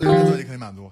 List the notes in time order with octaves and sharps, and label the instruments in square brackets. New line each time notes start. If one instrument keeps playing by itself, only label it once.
[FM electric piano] D#3
G4
F4
F3